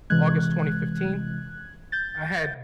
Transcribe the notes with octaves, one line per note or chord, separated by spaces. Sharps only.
C3 E3 G#3 F#6 G#6
G6 A6